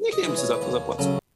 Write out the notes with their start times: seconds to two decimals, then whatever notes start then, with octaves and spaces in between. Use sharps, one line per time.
0.13 D#5
0.25 E3 G#3
0.37 C#5
0.53 B4
0.61 D#2 C#5
0.98 C#3 F#3 A3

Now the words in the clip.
Niech Niemcy za to zapłacą.